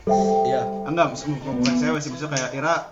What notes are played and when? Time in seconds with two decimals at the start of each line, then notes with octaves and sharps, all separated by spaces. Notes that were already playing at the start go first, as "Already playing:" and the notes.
0.07 G3 A4 C5 E5 G5
1.53 B3